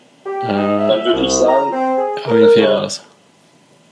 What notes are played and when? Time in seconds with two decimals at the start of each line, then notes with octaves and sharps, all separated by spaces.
0.25 G4
0.56 D#4
0.78 E5
1.13 C2
1.47 A#5
1.72 C4
1.97 G#4
2.27 A#4
2.59 C#3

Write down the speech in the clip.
äh, dann würde ich sagen. Armin Fee war das.